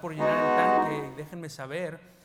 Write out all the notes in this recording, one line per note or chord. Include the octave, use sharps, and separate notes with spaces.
G#3 B3 D#4 F#4